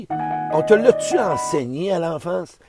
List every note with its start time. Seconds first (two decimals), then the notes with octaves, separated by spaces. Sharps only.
0.09 D#3 A#3 D#4 F#5
0.19 G#5
0.31 F#5
0.50 D#5
0.70 D5
0.86 D5
0.91 D#5
1.11 F#5
1.31 B5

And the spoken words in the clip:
On te l'a-tu enseigné à l'enfance?